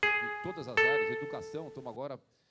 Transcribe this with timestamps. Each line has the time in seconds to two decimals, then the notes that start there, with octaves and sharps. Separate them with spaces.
0.03 G#4
0.77 A4